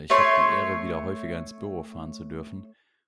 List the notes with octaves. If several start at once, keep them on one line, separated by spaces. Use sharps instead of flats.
A3 C#5 C6